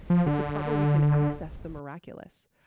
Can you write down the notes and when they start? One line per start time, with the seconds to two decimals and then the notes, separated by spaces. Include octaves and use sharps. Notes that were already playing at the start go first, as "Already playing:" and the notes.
0.10 F3
0.26 D3